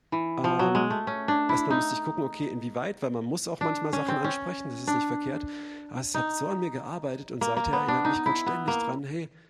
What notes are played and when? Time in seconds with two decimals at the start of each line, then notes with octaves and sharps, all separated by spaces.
0.12 E3
0.44 F3
0.59 F#3
0.75 G#3
0.90 A3
1.07 C#4
1.28 D4
1.49 E4
1.71 D#4
3.61 D4
3.93 C#4
4.08 C4
4.24 C#4
4.87 D4
6.14 D#4
7.41 A#3
7.57 A#3
7.73 B3
7.88 D4
8.05 D#4
8.26 E4
8.46 B3
8.68 A#3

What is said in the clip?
Ähm, Erstmal musste ich gucken, okay, inwieweit, weil man muss auch manchmal Sachen ansprechen, das ist nicht verkehrt. Aber es hat so an mir gearbeitet und seither erinnert mich Gott ständig dran, hey,